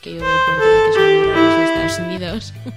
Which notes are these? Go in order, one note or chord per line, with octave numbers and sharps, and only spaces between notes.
C5
A4
G4
E4